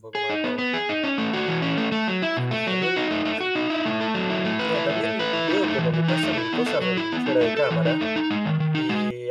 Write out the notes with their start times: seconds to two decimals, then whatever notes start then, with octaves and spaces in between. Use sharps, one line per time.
0.15 G#4
0.30 D#4
0.44 B3
0.59 B3
0.73 G#4
0.89 D#4
1.03 C#4
1.18 A3
1.33 F#4
1.48 E3
1.62 C#4
1.77 A3
1.92 A3
2.08 F#3
2.22 E4
2.37 B2
2.51 A3
2.67 F#3
2.82 F#4
2.96 D#4
3.10 A3
3.25 A3
3.40 F#4
3.55 D#4
3.70 E4
3.85 A3
4.01 A4
4.15 F#3
4.30 E4
4.45 A3
4.59 B4
4.74 E4
4.90 A3
5.03 A3
5.19 B4
5.33 E4
5.48 D#4
5.64 A3
5.79 E3
5.93 E3
6.08 D#4
6.23 A3
6.38 E4
6.53 B3
6.66 A4
6.81 F#3
6.97 E4
7.12 B3
7.26 D#4
7.41 A3
7.57 A4
7.71 E3
7.85 D#4
8.01 A3
8.16 D#4
8.30 G#3
8.45 D#3
8.60 D#3
8.75 D#4
8.89 G#3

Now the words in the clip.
poco más de power. Bueno, pero También, sí, no, también veo como que pasan cosas fuera de cámara. Y